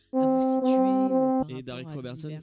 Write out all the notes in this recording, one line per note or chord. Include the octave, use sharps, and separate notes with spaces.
C4
C4
C4